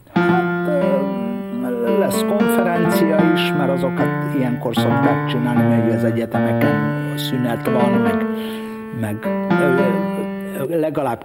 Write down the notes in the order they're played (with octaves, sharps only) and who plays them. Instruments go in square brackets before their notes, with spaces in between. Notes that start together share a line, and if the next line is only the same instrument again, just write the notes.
[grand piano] F3
F3
G3
G3
A3
A#3
A3
F3
G3
F3
D3
A#2
C#3
D3
A#2
A#2
D3
A3
G3
A#3
A3
G3
F3
G3